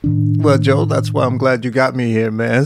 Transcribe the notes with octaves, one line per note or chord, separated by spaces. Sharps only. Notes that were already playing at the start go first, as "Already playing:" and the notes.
A2 D#3 D4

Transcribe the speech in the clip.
well, Joe, that's why I'm glad you got me here, man.